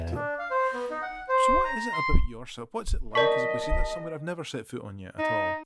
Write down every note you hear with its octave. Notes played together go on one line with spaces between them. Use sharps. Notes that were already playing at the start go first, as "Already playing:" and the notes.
D4
F5
C5
B3
D#4
F#5
C5
A#5
C6
A#4 D5 D#5 A5 C#6 B6
D#4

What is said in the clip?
yeah. So, what is it about yourself? What's it like as a place? That's somewhere I've never set foot on yet at all.